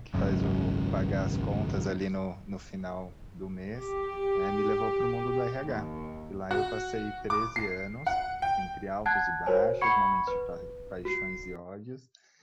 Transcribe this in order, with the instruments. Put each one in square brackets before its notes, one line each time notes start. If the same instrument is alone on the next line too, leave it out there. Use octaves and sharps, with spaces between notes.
[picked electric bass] G#1 C#2 F#2
[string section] G4
D#2
[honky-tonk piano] F#4
D6
C7
F#5
G5
[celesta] F#5 A5 F#6 G#6
F#4 A#4 C5 C#5 G#5
F#5 B5 C#6 G#6 C#7
B4
F#4 C7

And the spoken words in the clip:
Que faz o pagar as contas ali no, no final do mês, é, me levou para o mundo do RH. E lá eu passei 13 anos entre altos e baixos, momentos de pa paixões e ódios.